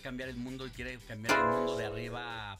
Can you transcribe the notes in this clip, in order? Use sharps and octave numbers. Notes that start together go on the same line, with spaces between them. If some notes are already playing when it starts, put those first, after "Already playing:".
E4 G#4 B4 C5 D5 F5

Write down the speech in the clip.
cambiar el mundo y quiere cambiar el mundo de arriba